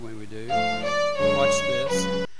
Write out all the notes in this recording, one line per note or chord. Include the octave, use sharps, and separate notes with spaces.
G#2 F3 A3 F5
D5
F#2 D3 G#3 C#5
C#2 C#3 F#3 B4